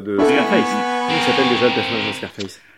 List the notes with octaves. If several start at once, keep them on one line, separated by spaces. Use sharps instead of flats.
B3 D4 E4 A4 G#5 B5 C#6
C4 A#4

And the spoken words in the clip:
de mm, Scarface. Mm, mm. Comment il s'appelle déjà le personnage dans Scarface?